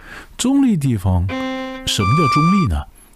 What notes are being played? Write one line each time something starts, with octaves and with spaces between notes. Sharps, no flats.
C4
D6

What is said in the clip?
中立地方，什么叫中立呢？